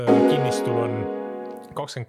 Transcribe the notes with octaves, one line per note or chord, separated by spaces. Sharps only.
G#3 A#3 B3 C#4 F#4 A#4